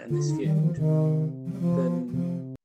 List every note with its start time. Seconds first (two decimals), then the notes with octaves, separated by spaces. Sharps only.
0.10 D3 F4
0.27 D#4
0.44 D#3 G3
0.55 G3
0.60 F3
0.77 C3 D#3
1.46 F3
1.52 G3
1.59 F3
2.08 G3
2.12 C3 F3